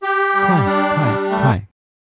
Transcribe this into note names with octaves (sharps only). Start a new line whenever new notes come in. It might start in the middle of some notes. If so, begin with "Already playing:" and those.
G4
G3
D4
G3
A3